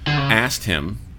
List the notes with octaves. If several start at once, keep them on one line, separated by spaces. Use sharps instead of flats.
D3
C#3